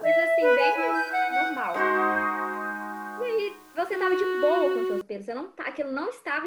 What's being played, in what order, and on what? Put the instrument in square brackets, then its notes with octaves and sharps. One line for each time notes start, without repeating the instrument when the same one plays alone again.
[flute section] E5
B4
G#5
E4
G6
F#5
F#5
[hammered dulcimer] G#3 D#4 F#4 C5
[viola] F#4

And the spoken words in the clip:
Coisa assim, bem normal. E aí você estava de boa com seus pelos, você não tá, aquilo não estava